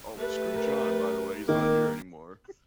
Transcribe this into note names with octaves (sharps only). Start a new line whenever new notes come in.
A3 G4 B4
A#4
D#3 A#3